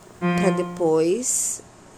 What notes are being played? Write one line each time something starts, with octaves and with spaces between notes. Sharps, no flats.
F3